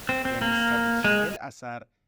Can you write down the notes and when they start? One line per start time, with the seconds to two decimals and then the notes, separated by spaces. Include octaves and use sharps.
0.09 C4
0.25 C4
0.42 A#3
1.04 G#3